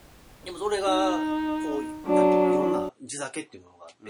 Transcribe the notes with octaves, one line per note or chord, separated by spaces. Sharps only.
D#4
F#3 D4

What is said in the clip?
でもそれが、こう、なんていうかな、いろんな地酒っていうものがあって、う